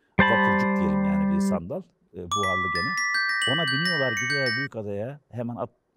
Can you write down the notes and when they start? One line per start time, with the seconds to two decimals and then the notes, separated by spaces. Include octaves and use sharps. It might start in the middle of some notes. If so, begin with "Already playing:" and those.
0.19 G3 C5 A5 B5
2.32 D6
2.43 B6
2.75 A6
2.98 B6
3.14 G6
3.29 A#6
3.42 F#7
3.68 G6
3.85 A#6
4.17 C#7
4.30 G6
4.46 A#6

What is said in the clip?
vapurcuk diyelim yani bir sandal e, buharlı gene. Ona biniyorlar gidiyorlar büyük adaya hemen at